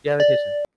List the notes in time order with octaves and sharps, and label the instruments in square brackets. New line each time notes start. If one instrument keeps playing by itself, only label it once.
[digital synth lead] D5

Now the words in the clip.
get out of the kitchen.